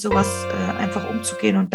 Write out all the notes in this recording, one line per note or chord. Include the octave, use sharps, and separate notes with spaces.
F#2 F4 A#4 C5 D5 B5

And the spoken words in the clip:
sowas äh, einfach umzugehen und